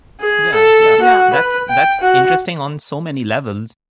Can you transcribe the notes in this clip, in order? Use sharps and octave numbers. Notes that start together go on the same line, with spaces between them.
G#4
A4
F#4
B4
G5
F#4